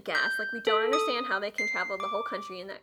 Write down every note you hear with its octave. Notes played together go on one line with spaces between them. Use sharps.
G6
A4
D#6
C7
D6